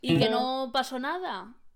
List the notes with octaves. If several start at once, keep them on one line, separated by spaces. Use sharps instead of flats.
E3
C#3
A3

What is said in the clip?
Y que no pasó nada.